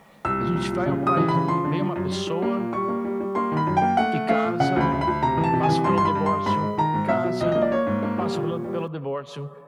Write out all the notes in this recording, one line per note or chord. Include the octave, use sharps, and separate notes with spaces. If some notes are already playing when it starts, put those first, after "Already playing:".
C2 E6
A#2
C2
A#2
C#3
G3 D#6
E3
B5
C#3
F3 C6
D3
F3
F#2
G3
G3
A#3
A#2
G3 C#6
A#3
G3
G3
A#3 C6
D#3
B5
F#2
G5
A#3
A3 F#5
A3
A3 F5
A#2
C#3 F#5
D2 B5
D2
B5
D2
C3 A#5
E3
A5
C3
G#5
E3
G2 C6
C6
G2 B5
G2
G2 C6
G#2 B5
G#3
D#3 A#5
G#2
B2 E5
F#3
C#2 D#5
A#3 D#5
D5
A#3 C#5
G#2
A#3
G3
A#2
A#2
G3